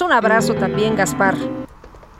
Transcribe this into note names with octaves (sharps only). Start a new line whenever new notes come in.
G3 G4 B4
D#2 G#4 C5
D#2 G4 B4
D3
B3 D4
D3 C4
B2 D4
C4 D#4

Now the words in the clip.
un abrazo también, Gaspar.